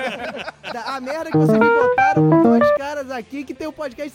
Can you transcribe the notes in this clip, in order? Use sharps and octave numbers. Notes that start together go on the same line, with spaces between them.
D#3
A3
A#4
B4
G5
D#3
E4
A#3
D5